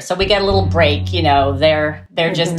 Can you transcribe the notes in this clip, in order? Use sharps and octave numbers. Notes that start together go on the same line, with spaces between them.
A2
F#2
F#2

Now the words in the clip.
So we get a little break, you know, they're they're just mm-hmm.